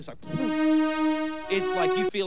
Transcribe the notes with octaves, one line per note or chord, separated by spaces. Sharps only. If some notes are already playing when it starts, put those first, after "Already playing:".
D#4
F#4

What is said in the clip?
it's like, it's like you feel